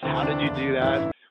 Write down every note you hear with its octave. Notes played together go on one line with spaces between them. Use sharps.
D2 C3 E3 C4
D4
F#1 E2 D3
A1 G2 E3 E4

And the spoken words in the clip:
How did you do that?